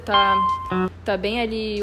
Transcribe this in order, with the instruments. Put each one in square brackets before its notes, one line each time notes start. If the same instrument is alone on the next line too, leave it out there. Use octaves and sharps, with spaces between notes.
[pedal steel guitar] C6
F#3